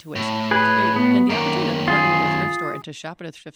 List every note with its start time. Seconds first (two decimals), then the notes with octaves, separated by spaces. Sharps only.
0.15 A2
0.51 G#4 B4
0.96 B3
1.29 F#2 D#3 A#3
1.88 F4 G#4